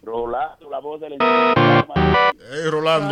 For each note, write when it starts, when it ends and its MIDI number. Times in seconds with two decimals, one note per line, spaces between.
1.20 1.53 59
1.20 1.53 70
1.20 1.53 76
1.20 1.53 87
1.56 1.80 46
1.56 1.80 50
1.56 1.80 65
1.56 1.80 72
1.56 1.80 73
1.56 1.80 79
1.96 2.14 39
1.96 2.14 54
1.96 2.14 67
2.14 2.30 71
2.14 2.30 74
2.14 2.30 78
2.14 2.30 83